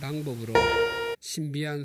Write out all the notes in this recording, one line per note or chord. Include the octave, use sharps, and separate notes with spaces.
A#4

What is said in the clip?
방법으로 신비한